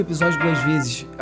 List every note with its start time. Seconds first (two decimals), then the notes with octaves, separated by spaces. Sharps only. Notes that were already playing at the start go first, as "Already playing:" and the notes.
0.22 A#4
0.40 D4 E4 F4 A#4
0.61 F5 A5 F6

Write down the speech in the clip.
episódio duas vezes.